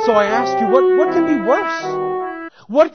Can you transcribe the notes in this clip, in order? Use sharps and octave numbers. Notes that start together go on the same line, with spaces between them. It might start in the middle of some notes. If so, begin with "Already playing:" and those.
Already playing: A4
C3 F#3 C4 G4
F#4
D#3 G3 C4 E4
E4
D#3 G3 B3 F#4
E4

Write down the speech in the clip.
so I ask you, what, what can be worse? What